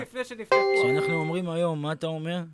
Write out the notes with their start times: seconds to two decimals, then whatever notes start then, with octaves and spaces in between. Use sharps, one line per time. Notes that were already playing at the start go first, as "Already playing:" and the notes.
0.52 G4 C5 C7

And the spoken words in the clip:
לפני שנפתחו. כשאנחנו. אומרים היום, מה אתה אומר?